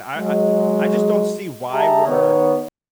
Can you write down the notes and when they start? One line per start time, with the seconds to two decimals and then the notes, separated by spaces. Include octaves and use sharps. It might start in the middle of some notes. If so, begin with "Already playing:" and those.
0.15 F#3 G#3
1.72 G#3 G4 G#4 E5 A5 A#5
2.07 D#3 B3 C#5